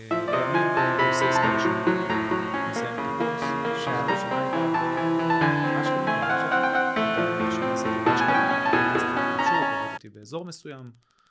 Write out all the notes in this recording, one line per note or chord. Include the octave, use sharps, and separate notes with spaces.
F3 E5
D5
C3 D#5
F3 G#5
C3 A5
C3 B5
C3 B5
A5
A2 A#5
F#3
F#3
A2 A#5
F#3
C#4
A#3
C#3
A#3
C#3
A#3
C#3
G3 A#5
C4
E3
E3 A5
E3
E3
A5
D3 G#5
C4
C4
A3 G#5
F5
C4 F#5
C4 F#5
G5
C4 F#5
A3
F3
A2
C4
A2
B2 A5
G#5
C#4
G5
G#5
C#4
A5
B2 G#5
B2
C#4
C#4 A#5
A5
A#5
C#4